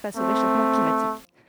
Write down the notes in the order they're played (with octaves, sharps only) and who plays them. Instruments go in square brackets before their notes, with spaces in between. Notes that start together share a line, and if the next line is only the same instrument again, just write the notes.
[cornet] A3 [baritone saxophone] C4